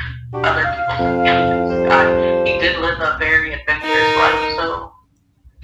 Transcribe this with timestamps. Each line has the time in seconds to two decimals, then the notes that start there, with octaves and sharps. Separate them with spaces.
0.34 D4 F#4 G4
0.64 F5
0.99 F2
1.70 F3 G3 C5
3.82 D#4 A#4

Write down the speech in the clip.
other people's opinions. I, he did live a very adventurous life, so